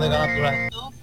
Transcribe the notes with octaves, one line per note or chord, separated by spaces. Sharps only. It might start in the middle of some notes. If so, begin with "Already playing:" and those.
Already playing: A#2 F3 A#3
A#6
C#7
C7
C#7
C7